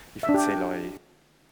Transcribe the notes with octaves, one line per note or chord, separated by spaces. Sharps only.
E5
D4
G4